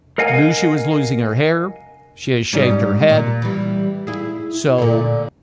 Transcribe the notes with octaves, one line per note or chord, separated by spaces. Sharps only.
A#4 D#5 F5 F#5 G#5
G#2 G3 C#4
A#2
E3 G3
E4 G#4
A#2 D3